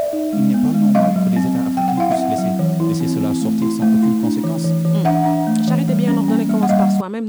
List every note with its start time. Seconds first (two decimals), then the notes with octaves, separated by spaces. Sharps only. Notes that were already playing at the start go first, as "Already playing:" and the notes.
Already playing: D5 E5
0.13 D#4
0.33 G#3
0.54 B3
0.74 G#3
0.95 F#3 D#5 F5
1.16 F#3
1.36 C4
1.56 C4
1.77 F#3 G5
1.88 F#5
1.97 E4 F5
2.11 E5 F#5
2.18 C4
2.39 F#3
2.59 E3
2.80 E4
3.00 C4
3.21 C4
3.41 A3
3.62 E4
3.82 A3
4.03 E4
4.23 D4
4.44 E3
4.65 E3
4.85 E3
5.05 D4 E5 F#5
5.26 D4
5.47 A3
5.67 E3
5.88 G3
6.08 C#4
6.28 A#3
6.49 G3
6.63 F#5
6.69 G3 D#5 F5